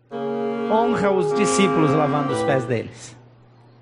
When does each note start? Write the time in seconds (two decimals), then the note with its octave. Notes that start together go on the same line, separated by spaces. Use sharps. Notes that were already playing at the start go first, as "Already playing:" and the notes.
0.12 C#3 A#3 G#4
0.60 G#4
1.31 F3 A#3 C4
2.27 A2 G4 B4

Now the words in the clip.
honra os discípulos lavando os pés deles.